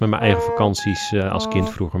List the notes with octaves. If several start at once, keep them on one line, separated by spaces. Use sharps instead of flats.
A#3
G#5
A3